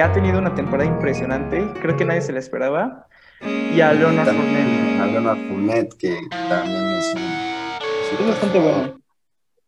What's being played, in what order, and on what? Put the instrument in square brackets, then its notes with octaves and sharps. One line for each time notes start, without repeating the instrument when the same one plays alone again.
[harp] F#2
F1
G3
A#3
E1
C#7
D#7
C#2
D5
F#4
C#3
A4
[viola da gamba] G#3 A#3 C#4
[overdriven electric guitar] F3 [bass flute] E4
[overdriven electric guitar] E5
A#4 F#5
[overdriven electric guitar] D4 C#5 [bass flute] A4
[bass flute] C5